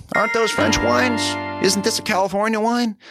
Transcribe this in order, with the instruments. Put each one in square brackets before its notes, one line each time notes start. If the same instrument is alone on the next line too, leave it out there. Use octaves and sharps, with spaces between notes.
[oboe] A#4 [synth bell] F6 A#6 C7
[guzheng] G2 B3 E4 [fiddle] D4 F4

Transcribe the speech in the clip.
Aren't those French wines? Isn't this a California wine?